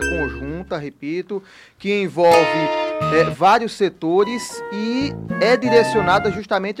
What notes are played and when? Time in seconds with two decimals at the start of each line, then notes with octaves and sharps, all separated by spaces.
0.01 C#2 G6 E7
2.31 D#4 F4 A4 D#5 F5 A#5
3.01 D#2 D#6
4.23 B5
4.53 A#4
5.01 A1
5.30 F3 A3 A#3 C#5
5.65 C3 D#5 A5
5.96 G1 D#2 D3 F5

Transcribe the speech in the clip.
conjunta, repito, que envolve é, vários setores e é direcionada justamente